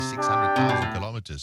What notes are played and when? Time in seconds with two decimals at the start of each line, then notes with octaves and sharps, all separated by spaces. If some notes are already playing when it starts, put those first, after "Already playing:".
Already playing: C3
0.18 D4 G4 D5 G5
0.56 C3
0.69 B2
0.82 A2